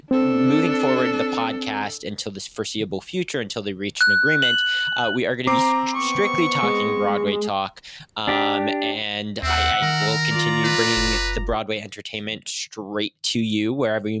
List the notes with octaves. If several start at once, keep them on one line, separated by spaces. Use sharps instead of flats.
C4 D4 A4
F#6
F#7
C4 A#5 D6 C7
B3 C#6
G#3
D4 G4
D#2 C4 E5 F#5
D#3 A#4 A#5
F4 D5
B4
F#1